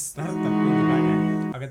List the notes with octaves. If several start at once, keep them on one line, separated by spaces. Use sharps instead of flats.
E3 G#3 D#4 F#4